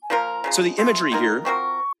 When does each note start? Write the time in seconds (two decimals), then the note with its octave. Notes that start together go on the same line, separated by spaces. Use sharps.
0.03 G#5
0.10 F3 A#3 F4 A#4 A#5
0.44 C#3 F3 G#3
0.78 C3 F3 G#3 C6
1.12 D#3 A#3 D#4 A#4
1.45 F3 C4 F#4 A#4 C#6